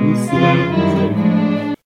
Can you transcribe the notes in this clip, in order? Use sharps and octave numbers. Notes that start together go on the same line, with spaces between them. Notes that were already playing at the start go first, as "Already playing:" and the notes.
Already playing: B2 G#3
F2 C#3 E3 F4
F#2 D#3 G3 E4
A2 F3 G#3 D4